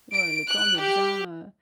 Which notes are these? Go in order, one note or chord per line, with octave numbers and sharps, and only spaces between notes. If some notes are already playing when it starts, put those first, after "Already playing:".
D7
F#6
G4